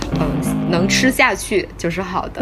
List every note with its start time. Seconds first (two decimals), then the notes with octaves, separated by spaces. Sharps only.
0.12 D3 F3 C4
0.44 D#3 G#3 C4
0.77 C3 G3 C4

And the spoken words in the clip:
嗯，能吃下去就是好的。